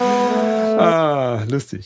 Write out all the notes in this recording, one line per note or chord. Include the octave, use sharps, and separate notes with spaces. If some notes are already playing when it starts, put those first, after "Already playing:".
Already playing: B3
A3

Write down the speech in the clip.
ah, lustig.